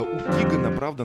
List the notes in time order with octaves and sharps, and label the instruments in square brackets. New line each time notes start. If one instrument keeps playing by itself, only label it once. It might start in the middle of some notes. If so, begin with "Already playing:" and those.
Already playing: [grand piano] F4 A4
F2 D3 G3 C4